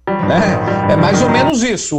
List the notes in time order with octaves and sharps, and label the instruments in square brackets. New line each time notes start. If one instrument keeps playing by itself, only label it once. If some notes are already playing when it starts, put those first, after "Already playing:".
[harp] F#3 [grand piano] G3
[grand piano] G2 [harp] F3
[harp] F#3
[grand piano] D#3 [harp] F3
[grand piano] A1
G3
G2
[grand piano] G2 [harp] C#3
[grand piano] D#3
F#3
[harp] A#2